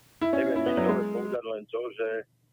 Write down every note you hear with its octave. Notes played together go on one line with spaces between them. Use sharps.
E4
C#4
E4
B3
F#3
G#3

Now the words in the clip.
neviem nič nové povedať, len to, že